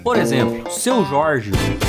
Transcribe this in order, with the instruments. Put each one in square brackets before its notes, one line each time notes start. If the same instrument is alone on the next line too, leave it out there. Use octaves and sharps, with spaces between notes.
[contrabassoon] A#2 [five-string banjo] F3
[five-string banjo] E3
F3
G3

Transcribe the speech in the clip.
Por exemplo, seu Jorge,